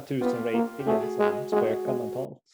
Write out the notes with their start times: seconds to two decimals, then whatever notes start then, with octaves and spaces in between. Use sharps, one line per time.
0.21 B3 F4 G4
0.54 A#3
0.80 G4
0.87 A3 F#4 G#4
1.19 G#3
1.52 G#3 F#4 G#4
1.86 G#3